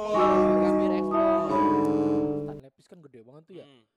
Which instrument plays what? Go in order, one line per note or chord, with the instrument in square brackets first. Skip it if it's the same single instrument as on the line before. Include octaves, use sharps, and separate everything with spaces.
[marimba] G3 D6 E6 [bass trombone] D#4 [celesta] F#4 G#5 C#6
[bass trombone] E4 [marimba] E5 A5 D#6
[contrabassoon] G#2 [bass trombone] D3 [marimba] C#5 B5